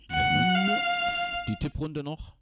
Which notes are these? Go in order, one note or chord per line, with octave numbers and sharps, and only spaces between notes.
F#5
F5